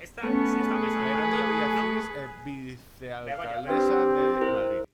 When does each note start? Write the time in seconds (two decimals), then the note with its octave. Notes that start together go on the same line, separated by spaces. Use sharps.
0.23 A3 B3 C#4 A4 B4 C#6
0.68 G#4
3.29 F5
3.69 C4 D4 G4 B4
4.41 E4 A#4 C5